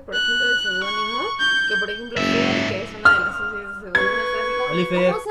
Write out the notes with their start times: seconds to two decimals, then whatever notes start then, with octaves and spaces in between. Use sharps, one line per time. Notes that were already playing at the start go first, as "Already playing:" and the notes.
0.13 F#6
0.84 C#6
1.40 G6
2.17 F#1 G#2 E5
3.05 F6
3.95 B4 C#6 G#6